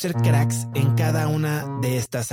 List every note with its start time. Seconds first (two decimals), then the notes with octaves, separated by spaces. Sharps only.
0.14 A#2
0.73 A#2
1.61 C#3